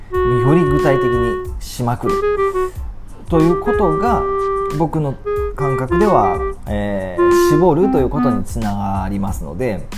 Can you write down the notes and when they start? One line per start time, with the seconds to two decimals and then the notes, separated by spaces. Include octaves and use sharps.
0.13 F#4
2.06 G4
2.22 G#4
2.38 G4
2.54 F#4
3.34 F#4
3.49 G4
3.66 G#4
3.82 G4
5.26 G#4
5.58 G4
5.91 F4
6.07 F#4
6.23 G4
6.39 G4
7.18 F4
7.82 C4
8.14 B3